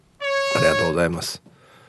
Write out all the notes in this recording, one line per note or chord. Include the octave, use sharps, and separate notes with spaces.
C#5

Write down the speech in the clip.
ありがとうございます。